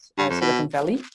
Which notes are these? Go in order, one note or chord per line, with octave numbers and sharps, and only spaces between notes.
G2
F2
B2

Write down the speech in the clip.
uh, Silicon Valley.